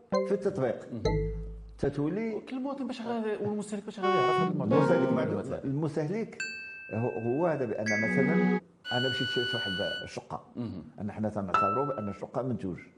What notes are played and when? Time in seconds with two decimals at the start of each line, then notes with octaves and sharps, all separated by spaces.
0.12 G3 C5 C7
1.05 G#1 D#3 E3 A4 B6 C7
4.03 F#4
4.38 F3 G3
4.71 A#3 C#4 A#4 C5
4.87 C3
6.40 G6 E7
7.86 F#3 B3 G#4 G#6 B6 C#7
8.87 F#6
11.54 E6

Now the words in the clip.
في التطبيق. تتولي كل مواطن باش والمستهلك باش غادي يعرف هذه المعطيات المستهلك المستهلك هو هذا بأن مثلا أنا مشيت شريت واحد الشقة. أن حنا تنعتبروا بأن الشقة منتوج